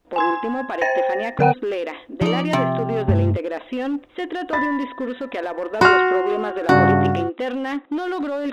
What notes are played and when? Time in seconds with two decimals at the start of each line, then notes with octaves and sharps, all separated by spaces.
0.16 G#5 C6 G#6
0.81 C5 G5 A6 A#6
1.39 D3 A#4 F#5 G5
2.21 F3 D#4 D5
2.53 C3
3.08 G2 A3
4.53 B5 A6
5.81 F#4 C6 F6
6.69 G2 C#3 F#4